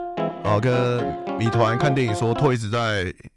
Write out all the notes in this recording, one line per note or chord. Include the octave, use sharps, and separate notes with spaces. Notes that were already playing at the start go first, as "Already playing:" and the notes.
Already playing: F4
E3 G#3 C4 E4
E3
G3 C4 E4
C#3 F4
G3 C#4
G4
A#2 F4
G4
F3 G#3 F4
F3 F4
C4 E4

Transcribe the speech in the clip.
啊，跟米团看电影说退子在。